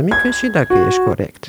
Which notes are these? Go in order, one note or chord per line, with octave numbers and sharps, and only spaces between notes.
G#6
F#4